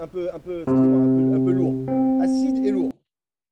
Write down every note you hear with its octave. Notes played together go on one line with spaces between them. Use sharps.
C3
C4